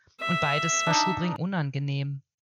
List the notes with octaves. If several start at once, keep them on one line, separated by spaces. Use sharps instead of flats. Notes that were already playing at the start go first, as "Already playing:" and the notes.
E5
D4 D#4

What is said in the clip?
und beides war Schubring unangenehm.